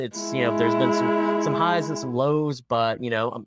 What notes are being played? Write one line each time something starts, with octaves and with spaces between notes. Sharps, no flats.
G#3 E4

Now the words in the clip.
It's you know there's been some some highs and some lows, but you know I'm